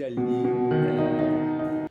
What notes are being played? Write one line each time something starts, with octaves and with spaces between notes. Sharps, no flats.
B2
B2
D#3
D#4
D#4
D#4